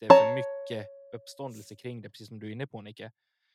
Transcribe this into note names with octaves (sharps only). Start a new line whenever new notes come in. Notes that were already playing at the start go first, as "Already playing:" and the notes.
C#5 A5 A#5